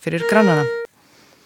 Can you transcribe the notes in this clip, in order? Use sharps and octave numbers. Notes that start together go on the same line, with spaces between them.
A#4